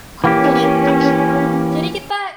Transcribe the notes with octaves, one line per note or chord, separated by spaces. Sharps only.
E3 A#3 C#4 G4